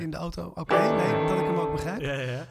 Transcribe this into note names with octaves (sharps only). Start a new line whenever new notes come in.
D#3 E3 C#4 E4 G4 A4 D5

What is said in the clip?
in de auto? Oké, nee, Nee. dat ik hem ook begrijp. Ja, ja.